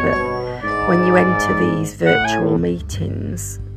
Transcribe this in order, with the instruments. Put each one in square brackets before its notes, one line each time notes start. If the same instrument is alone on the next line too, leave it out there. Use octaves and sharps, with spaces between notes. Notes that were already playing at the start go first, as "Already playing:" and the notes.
Already playing: [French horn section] B2 [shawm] C#5
[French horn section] G#2 [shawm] D5
[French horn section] A2 [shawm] F#5
[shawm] G#5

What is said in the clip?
That when you enter these virtual meetings,